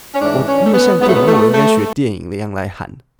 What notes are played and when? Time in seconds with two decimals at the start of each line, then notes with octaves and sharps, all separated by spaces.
0.15 C#4
0.20 G#2 E3 D4
0.47 C#4
0.65 A3
0.73 B3
1.00 G#2 B3
1.04 F#3 A3
1.15 B3
1.27 A3
1.54 A3